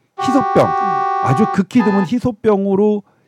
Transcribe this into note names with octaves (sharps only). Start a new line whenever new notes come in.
F#4 G4
B3 G#4 G#5 A5